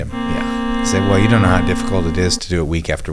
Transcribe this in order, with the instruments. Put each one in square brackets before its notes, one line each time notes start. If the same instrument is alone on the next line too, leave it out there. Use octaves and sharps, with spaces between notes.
[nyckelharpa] A#3 C4